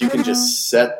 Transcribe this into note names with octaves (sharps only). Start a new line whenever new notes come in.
B3
C#5
D4
B3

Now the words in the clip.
you can just set